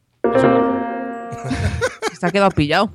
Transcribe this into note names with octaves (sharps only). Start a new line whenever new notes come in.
A#3
C4
A#3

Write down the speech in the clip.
Eso, Garcius. Se ha quedado pillado.